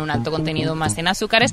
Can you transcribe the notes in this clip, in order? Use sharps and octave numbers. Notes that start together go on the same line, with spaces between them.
A#2
D#3
A#2
C#3
G#2